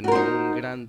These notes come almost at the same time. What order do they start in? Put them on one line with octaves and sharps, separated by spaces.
F#4 A#4 C5 D#4